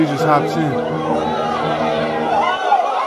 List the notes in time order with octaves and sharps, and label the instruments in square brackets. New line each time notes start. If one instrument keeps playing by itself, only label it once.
[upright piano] D#3 B4
D#3
D#2
A#3 B4
D#3
D#2
D#2 C#5
D#2
D#3
A#3 E5
D#2
A#3
D#5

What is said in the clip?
he just hops in.